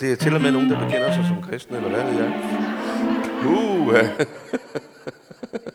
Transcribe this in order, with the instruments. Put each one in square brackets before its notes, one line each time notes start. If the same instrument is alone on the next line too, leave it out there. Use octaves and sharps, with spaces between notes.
[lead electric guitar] D#3
C4
B1
D#5
F3
[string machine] G#3 A3 D4 F4 F#4 A4
A3 A#3 C4 E4
G#3 D#4 B5 G6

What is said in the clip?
det er til og med nogen, der bekender sig som kristne, eller hvad ved jeg. Uh.